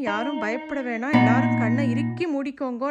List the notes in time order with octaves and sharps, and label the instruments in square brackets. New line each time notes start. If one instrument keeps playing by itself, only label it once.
[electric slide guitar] D#4
[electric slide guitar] A#2 D#4 [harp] B3